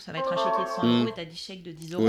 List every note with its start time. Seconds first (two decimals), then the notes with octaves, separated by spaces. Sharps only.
0.17 C4
0.27 D5
0.36 A3
0.45 C#5
0.55 C5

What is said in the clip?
Ça va être un chéquier de 100 euros mm. et tu as 10 chèques de 10 euros.